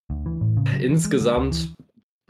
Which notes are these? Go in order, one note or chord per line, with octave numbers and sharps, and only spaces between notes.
D2
E3
A2
C#3
F#3
E3
G#3
D3
D2
E3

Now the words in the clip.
Insgesamt,